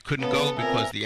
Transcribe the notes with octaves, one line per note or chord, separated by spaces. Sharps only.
C#3 B3 A4
A#2 C4 A#4 E5 G#5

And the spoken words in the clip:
couldn't go because the